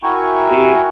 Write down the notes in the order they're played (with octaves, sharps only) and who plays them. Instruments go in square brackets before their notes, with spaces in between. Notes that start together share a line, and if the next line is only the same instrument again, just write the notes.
[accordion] E4 F#4 A#4 G5 G#5 C#6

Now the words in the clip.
Eh,